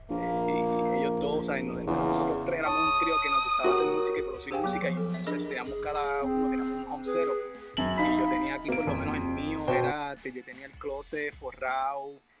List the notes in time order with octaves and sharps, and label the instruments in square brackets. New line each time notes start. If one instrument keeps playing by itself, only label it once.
[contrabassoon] A#1 [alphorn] A#3
[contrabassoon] E2 [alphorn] C#3
[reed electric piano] C#5 A5 C#6 [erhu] D#6
[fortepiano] F#4 [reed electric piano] G4 A#4 C#5
[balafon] G4 G#4 C5 F5 G5 G#5
F#3 B3
F3
A4
E5
D4 G#4 A#4 D#5 B5
[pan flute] G#4
[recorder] C4
[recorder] G#4 [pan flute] B4
[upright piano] F#2 F#7
D#4 F5 B5 B6
A#3 D7
F2
B2 F#4 C5 G5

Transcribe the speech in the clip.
eh, y ellos dos, ¿sabes? Entre nosotros tres éramos un trío que nos gustaba hacer música y producir música y entonces teníamos cada uno, teníamos un home cero y yo tenía aquí por lo menos el mío era yo tenía el closet forrado